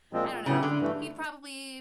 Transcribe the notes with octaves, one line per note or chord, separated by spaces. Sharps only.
A#2 F3 G#3 C4
A2 C#3 F#3 B3 E4
D3
G2 E3 A3